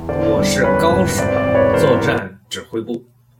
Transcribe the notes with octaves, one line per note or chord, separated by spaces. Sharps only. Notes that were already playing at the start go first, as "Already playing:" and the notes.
Already playing: E2
D3 C5 D5
G3
F#2 B4 C#5
G#1
C3 C5 D5
C5 D5
E1
B4 C#5
E2 A#4 C5
A#4 C5